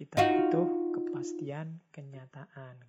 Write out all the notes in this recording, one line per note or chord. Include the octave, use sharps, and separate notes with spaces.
D#4 F4 F#4